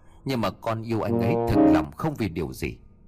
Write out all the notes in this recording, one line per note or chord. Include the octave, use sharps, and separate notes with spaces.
A#2
C#3 G3 D#4